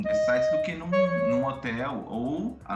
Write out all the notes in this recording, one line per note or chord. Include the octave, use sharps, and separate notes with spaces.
D#5
C#5
C#5